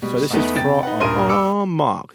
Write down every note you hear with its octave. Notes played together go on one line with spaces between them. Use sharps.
B2 G3
E2 A3 B3 D#4
C3 G5 A6
D#4 B4 F#5
D#1 G2 A#4 C6 D#6 D#7
D6 E6 C#7